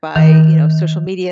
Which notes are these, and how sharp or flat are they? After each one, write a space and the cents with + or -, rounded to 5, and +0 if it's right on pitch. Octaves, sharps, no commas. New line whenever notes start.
D#3 +25